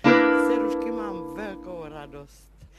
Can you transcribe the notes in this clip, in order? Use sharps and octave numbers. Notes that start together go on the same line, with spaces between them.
A#3 D4 E4 A#4 B4